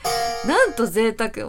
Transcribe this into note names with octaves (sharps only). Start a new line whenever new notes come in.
G#4 A#4 F5 F#5 C6 D6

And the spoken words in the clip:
なんと贅沢。